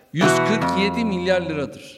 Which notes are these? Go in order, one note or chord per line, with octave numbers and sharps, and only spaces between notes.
B2 E3 F4 F#4
F2